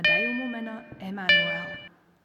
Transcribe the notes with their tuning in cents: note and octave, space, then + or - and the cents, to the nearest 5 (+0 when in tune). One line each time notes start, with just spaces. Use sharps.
D5 +45
D5 -5